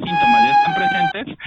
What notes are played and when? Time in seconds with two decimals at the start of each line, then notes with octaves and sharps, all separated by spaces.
0.11 G#5
0.70 G5